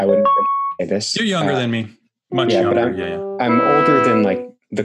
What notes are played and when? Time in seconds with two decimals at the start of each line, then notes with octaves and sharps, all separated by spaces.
0.09 C#5
0.25 C#6
2.32 F4
2.97 G3
3.48 B3 E4